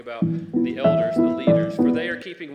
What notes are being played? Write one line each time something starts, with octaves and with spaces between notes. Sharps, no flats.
E3
B3 E4
E3 E5
B3 E4
E3 D5
B3 E4